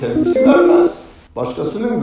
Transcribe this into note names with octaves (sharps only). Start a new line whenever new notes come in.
D#4
F4
C5
C4
F4